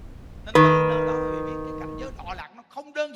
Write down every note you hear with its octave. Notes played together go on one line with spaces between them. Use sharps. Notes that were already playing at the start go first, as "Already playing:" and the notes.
D#3 B4